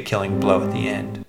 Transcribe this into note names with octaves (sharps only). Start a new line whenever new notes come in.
G#2 G3 C4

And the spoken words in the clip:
killing blow at the end.